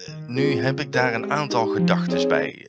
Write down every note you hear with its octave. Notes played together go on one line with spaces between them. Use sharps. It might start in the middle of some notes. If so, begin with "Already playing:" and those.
D#3
G3 C4 F4 G#4
C#3
G#3 C4 G4 A#4
G#3
D#4 G4
F3
C4 D#4 G#4 C#5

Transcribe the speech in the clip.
nu heb ik daar een aantal gedachten bij.